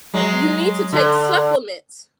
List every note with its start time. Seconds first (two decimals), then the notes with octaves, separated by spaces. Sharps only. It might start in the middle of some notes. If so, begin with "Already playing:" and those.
0.14 F#3 G#3
0.93 D3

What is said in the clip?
you need to take supplements.